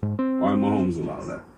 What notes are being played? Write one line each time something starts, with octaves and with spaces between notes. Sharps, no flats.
G#2
C4